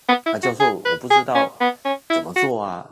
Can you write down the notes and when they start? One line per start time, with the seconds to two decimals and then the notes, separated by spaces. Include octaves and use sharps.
0.09 B3
0.26 E4
0.43 F#4
0.60 G#4
0.85 B4
1.10 G#4
1.35 C#4
1.61 B3
1.85 C#4
2.10 E4
2.36 F#4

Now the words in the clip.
啊，教授，我不知道怎么做啊！